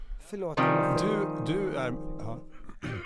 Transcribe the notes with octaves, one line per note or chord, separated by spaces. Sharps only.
C3 D#3 F3 G3 C#4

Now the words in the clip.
Förlåt jag måste... Du, du är... Ja.